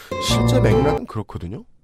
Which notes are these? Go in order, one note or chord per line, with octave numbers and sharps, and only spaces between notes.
C5
A#1 A#2 D5
D2 C4 A4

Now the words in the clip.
실제 맥락은 그렇거든요.